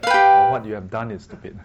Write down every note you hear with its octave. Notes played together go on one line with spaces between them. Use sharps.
G4 B4 F5 G5